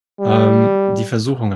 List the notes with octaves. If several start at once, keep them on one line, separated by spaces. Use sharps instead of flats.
G3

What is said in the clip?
ähm, die Versuchung